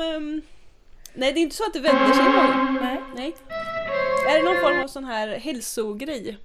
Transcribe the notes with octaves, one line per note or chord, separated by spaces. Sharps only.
C4 C#4
E5
C5 C#5
F4